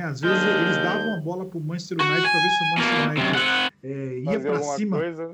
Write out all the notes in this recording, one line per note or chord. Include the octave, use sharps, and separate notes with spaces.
D#2 G#3 D4 F6 G6
F#4
G#5
B2 A#3
F#2 C3
C4 F#5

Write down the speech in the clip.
Às vezes eles davam a bola pro Manchester United para ver se o Manchester United é, ia para cima